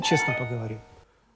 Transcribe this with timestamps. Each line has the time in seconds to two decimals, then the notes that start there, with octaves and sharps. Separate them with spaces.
0.02 A5
0.11 F#5
0.19 A#4
0.28 D#5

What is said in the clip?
честно поговорим.